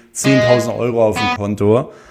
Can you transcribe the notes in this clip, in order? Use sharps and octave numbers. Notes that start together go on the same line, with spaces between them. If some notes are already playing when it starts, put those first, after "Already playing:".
G#3
B3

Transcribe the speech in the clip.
10.000 Euro auf dem Konto